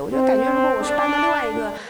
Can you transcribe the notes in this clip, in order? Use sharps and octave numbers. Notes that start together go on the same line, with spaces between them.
C4
D4